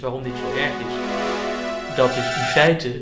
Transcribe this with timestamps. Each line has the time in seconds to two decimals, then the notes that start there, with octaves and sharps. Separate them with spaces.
0.18 G#3 B3 F#4
0.83 G#3 B3 F4 F#4 D5 E5
1.43 E5
1.82 E5 F#5 G5 E6 F6 A6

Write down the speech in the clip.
waarom dit zo erg is, dat dus in feite